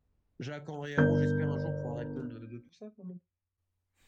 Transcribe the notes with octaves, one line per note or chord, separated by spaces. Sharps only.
G1 A#4 G6